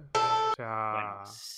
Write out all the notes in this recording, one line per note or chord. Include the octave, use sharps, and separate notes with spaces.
A4